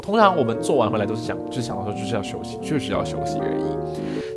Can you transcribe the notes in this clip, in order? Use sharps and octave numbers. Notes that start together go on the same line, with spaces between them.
A#2 A#4 C#5
F3 A#3 D#4
A#2
F3 A#3
A#2
G3 C4
A#2
G3 C4
D#2 F4
F4
D#3 G#3 C4
D#4 G4
D#2 F4 G#4
D#3 G#3 C4